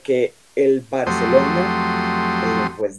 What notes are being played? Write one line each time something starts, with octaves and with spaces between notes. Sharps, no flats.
F2 F#3 A3 G4 C6 D#6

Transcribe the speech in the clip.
que el Barcelona eh, pues